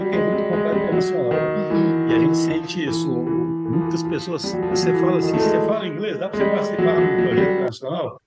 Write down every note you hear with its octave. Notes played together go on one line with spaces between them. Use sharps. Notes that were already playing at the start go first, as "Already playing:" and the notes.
Already playing: F#3 G3
G#3
G3
G#3
G3
F#3
D#3
E3
E3
F3
E3
E3
E3
F3
E3
F3
G3
F#3
F3
F#3
F#3
E3
F3
D#3
A3
G#3
G#3
G3
F#3
F3
F#3
F#3
F#3
G3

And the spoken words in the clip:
e tem muito contato internacional. Né? Uhum. E a gente sente isso. Muitas pessoas, você fala assim, você fala inglês, dá para você participar de um projeto internacional?